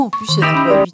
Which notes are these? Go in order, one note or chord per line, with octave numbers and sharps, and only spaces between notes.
C#6
D#3
D#4 E4 G4
C#4 B5
G3 G#3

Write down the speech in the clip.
en plus il y en a quoi, 8